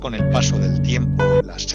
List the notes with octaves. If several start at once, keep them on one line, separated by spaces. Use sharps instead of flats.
E2 C#3 F#3 A#3 C#5
B4